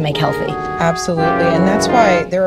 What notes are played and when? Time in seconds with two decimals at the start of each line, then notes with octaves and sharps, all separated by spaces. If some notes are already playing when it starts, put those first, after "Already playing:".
Already playing: D#2 D3
0.12 G#4 A#4
0.47 F#4 G#4
1.16 F#2 C#3 E3 F4 G4
1.51 E4 F#4
1.85 D#4 F4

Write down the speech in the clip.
make healthy. Absolutely. And that's why there